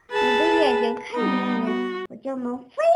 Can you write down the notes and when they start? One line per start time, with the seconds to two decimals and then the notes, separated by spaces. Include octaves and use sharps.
0.11 G#4 B4 A5
1.15 G3 B3 D#4
1.64 F#4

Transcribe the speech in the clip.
你的眼睛看多远，我就能飞